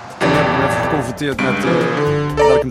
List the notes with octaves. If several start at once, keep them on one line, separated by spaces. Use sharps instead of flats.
B1 F2 E3 G4 C#5 D5
C#2 G2 D7
C#3 E3 F3
D3
A4 D5 A#5